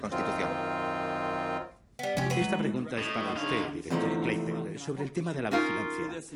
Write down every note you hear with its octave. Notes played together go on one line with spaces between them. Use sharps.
F#2 D#3 C4 F4
G3 B3
C3 F3 G#3 C#4 G4
F#3 B4
G#3 A3
F#1 A2 D#5
D3 D4 D#4 C#5 F5
E2 C3 E3 F3 A3 D#4
C#4 D#4 F4 A#4